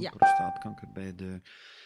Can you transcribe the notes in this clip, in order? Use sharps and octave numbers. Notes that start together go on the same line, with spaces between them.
G5